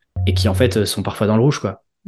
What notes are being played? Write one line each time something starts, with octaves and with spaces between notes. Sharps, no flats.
F#2